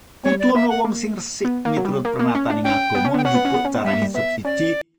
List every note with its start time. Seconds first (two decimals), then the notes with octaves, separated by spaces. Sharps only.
0.24 G3 C#5
0.40 D5
0.49 B3
0.55 A#3 E5
0.69 F#5
0.85 A#3
1.45 B3
1.65 A#3
1.77 F#3
1.85 G3
2.05 A#3
2.19 A#3
2.35 C#4
2.50 D4
2.64 C#4 G5
2.95 B3
3.05 C#4
3.14 B3 G5
3.24 C#4 F#5
3.34 B3
3.45 C#4
3.54 B3
3.65 C#4
3.75 B3
3.84 G3 E5
3.93 A#3
4.02 G3
4.14 B3 E5
4.45 C#4 D5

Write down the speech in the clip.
kudu ana wong sing resik miturut pernataning agama njupuk carang hisop siji